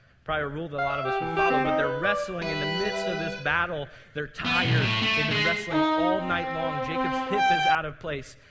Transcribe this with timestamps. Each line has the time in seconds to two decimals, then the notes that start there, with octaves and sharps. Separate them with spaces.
0.78 F5
0.90 E5
1.05 G4
1.21 E3
1.37 G4
1.50 C4
1.65 D#4
1.83 B4
2.03 D5
2.42 G3 G4 B4 E5
4.45 B3
4.64 B1
4.79 A2
5.02 A3
5.31 G#3
5.71 D#4
6.18 C4
6.94 C4
7.36 G5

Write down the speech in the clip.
probably a rule that a lot of us would follow. But they're wrestling in the midst of this battle. They're tired. They've been wrestling all night long. Jacob's hip is out of place.